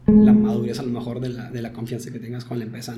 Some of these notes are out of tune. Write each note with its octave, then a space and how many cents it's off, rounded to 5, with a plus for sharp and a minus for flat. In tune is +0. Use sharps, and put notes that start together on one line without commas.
G#3 +35